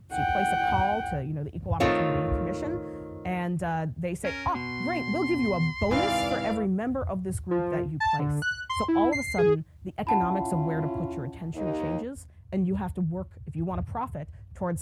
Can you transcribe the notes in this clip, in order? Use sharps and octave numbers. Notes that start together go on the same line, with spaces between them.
F#5 G5
D#3 A3 C4 F4 C#5
C#4 A#4
B2 C6
G#2 C3 D#3 E3 D5 F5
F3
A5
D3
F#6
C6
E4
C7
G#4
C#4 E4 F4 F#5 A5 B5
D#2 D#4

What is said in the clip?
So you place a call to you know the Equal Opportunity Commission, and uh, they say, "Oh, great, we'll give you a bonus for every member of this group that you place." So all of a sudden, the economics of where to put your attention changes, and you have to work if you want to profit towards